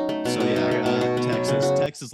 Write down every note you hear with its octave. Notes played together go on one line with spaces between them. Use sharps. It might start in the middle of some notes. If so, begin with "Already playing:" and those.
Already playing: F#3 C#4 D#4
A3
B2
B2
D#4
A3
B2
F#4
B3
F#3
C#3
F#4